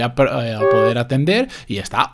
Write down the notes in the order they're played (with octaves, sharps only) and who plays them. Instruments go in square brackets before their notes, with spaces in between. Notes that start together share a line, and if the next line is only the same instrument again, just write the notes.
[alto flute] G4 [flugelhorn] C#5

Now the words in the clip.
a, eh, poder atender y ya está.